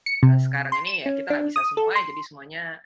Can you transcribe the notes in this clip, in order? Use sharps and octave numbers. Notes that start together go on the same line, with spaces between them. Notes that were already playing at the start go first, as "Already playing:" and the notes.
C#7
C3
C6
E7
C#4
D4
D#6
A4
C6